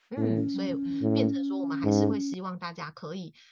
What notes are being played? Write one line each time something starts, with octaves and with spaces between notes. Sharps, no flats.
A2 C#4
B3
C#4
A2
G#2